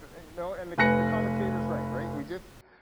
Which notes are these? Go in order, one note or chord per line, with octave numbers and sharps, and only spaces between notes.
F1 B4 G#5 F#6 A#6 C#7